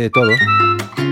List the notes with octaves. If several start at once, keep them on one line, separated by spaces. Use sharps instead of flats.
D6
F6
B6
A#6
E6